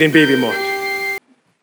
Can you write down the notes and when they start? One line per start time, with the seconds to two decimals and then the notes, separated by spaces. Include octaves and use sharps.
0.14 A#4 G6
0.51 G4 C7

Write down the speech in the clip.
den Babymord.